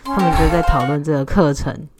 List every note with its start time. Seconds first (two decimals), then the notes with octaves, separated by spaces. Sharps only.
0.05 C#4 C6
0.19 G4 A#4 C5
0.33 A4 C#6
0.48 F5
0.63 F#4 C5
0.80 F#4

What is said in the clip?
他们就在讨论这个课程，